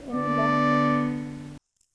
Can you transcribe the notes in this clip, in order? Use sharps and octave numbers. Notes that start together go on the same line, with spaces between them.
D3 B3 D5